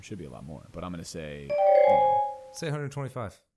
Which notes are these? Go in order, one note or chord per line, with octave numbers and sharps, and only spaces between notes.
D5
G5
C#5
C5
G#5